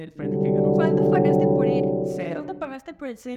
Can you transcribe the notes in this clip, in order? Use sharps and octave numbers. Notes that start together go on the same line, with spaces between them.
C2 D3 F#3 G3